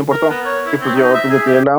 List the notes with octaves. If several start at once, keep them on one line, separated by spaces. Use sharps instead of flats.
A#4
B3
C#5
E4
C4
D#4
E5
G#4
G4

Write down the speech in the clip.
importó. Y, pues, yo, pues, le tiré la